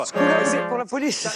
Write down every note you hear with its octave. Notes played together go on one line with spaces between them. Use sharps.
F3 G#3 C#5 D5